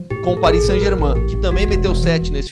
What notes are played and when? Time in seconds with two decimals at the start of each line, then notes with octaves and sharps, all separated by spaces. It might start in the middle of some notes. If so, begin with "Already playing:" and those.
Already playing: F3
0.10 A2 G4
0.28 A2
0.37 A4
0.46 A1 G#4
0.64 A2
0.69 B4
0.81 A1 A#4
0.98 A1
1.15 A2 G4
1.33 A1
1.51 E1 F#4
1.68 E1
1.86 E1
2.03 E3
2.21 E1